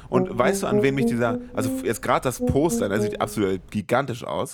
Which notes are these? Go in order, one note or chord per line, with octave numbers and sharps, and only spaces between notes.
F#3
G3
G#3
A#3
B3
C4
B3
A#3
G#3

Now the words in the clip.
Und weißt du, an wen mich dieser, also jetzt gerade das Poster, das sieht absolut gigantisch aus.